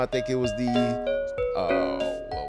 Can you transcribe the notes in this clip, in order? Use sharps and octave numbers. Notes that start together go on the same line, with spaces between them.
D#5
D#5
F#5
B3 G#4 D#5
C#5
B4
C#4 F#4 C#5
D#5
F#5